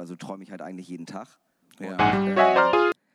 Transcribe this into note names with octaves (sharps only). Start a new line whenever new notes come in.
A#1 G#2 F#5 G#5
G3
F#4 C#5 D#5 E5 F#5 G#5
C5 D5 A#5 C6 F6
F4 G#4 G#5 D#6